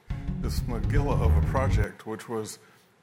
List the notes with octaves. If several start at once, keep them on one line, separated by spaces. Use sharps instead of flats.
C#3
F#3
D2
C3
F1
G#2
C#3
F#2
D#2
G#1
F#2
A1